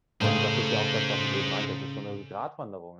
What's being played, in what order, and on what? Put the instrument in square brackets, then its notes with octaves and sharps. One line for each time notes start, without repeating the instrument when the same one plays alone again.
[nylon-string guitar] A2 C#3 [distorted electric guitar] G#4 C5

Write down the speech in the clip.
Und das ist ja auch das, was ich eben meinte. Es ist so eine Gratwanderung.